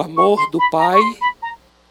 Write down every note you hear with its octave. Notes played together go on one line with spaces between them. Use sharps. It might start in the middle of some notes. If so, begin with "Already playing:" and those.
C#6
C6
B5
A#5
C#6
C6
B5
A#5